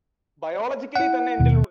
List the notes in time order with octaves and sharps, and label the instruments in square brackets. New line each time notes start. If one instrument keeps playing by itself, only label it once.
[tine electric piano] E4 F#5
[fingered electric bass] D#2 B2